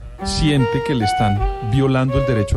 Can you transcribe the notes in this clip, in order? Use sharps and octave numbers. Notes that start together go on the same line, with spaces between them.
G3
A#4
F#5
G4
C#5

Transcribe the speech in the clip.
siente que le están violando el derecho